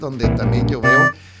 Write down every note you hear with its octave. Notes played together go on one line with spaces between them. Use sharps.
C2 A#2 E3
A#1 G2 A#2
C3 D5